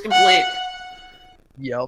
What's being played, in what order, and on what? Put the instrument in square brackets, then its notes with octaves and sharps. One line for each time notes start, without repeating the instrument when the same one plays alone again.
[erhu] F#5